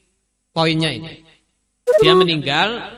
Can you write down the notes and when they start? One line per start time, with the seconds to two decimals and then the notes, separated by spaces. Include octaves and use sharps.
1.88 B4
1.93 D#5
1.99 A4
2.05 F#4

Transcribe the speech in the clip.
poinnya ini. Dia meninggal